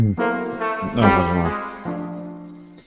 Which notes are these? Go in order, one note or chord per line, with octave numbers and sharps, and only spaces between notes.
F#3 A#3 B3 E4 A4 C5
A3
G3 C4 F4 A4
G#3
F3 A3 D4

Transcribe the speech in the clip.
Não faz mal.